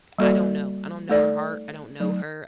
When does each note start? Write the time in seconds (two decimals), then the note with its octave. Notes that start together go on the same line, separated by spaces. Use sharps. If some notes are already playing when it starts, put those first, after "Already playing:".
0.19 G3 A#3 F#4 A4 D5
1.09 A3 D#4 A4 D5
2.00 F#3 A3 D#4